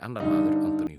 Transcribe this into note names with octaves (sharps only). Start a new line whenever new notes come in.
G2 D3 G3 D#4